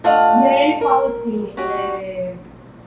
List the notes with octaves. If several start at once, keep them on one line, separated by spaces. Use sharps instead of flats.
A3 D4 F4 D#5 F5 F#5
A#4
C#4 F#4 G4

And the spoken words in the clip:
E aí ele fala assim: é,